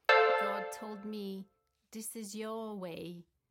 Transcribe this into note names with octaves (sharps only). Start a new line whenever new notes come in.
A4 C5 D5 F5 A5 E6